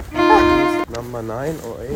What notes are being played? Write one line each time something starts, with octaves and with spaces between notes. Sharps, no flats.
D#4 F4